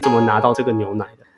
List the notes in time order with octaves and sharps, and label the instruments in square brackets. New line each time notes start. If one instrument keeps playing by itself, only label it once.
[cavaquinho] G#4 A#4 C#5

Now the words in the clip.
怎么拿到这个牛奶的？